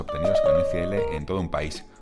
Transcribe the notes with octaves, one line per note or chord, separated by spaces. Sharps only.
D5
D#5
D#5
C#5
D#5
A#4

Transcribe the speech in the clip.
obtenidos con ICL en todo un país.